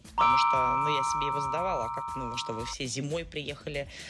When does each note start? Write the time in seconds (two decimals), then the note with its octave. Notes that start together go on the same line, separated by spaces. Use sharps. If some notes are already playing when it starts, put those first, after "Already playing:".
0.18 A#5 C6 D6 E6 D7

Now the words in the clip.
Потому что, ну, я себе его задавала. А как, ну, что вы все зимой приехали